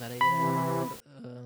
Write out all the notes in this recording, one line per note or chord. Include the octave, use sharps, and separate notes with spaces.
C3 E3 B5